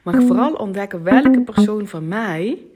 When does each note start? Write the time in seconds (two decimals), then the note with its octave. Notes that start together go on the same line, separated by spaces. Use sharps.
0.14 C4
0.18 B3
1.11 C4
1.25 C4
1.35 B3
1.58 G#3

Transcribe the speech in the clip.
Maar vooral ontdekken welke persoon van mij,